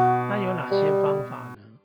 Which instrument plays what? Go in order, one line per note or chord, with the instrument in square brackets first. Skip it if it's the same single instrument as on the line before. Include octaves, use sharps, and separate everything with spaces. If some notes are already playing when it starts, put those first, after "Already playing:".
Already playing: [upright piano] B2 [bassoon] F#4
[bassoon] G3